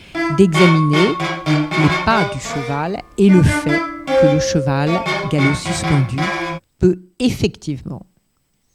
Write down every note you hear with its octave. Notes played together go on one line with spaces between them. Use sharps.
E4
F3
F3
E3
D3
F3
E3
F3
G3
A3
A#3
D4
D4
E4
C4
A3
F3
G3
F3
E3
E3
F3
E3